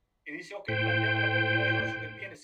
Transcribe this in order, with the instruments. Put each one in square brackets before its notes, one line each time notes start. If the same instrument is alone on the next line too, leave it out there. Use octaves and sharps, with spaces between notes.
[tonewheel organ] A2 C5 G5